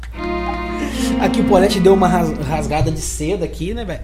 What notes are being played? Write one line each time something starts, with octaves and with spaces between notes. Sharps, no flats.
A2 F#3 D#4 F4
A#3 C4
A3 B3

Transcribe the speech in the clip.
Aqui o Polete deu uma ras- rasgada de seda aqui, né, velho?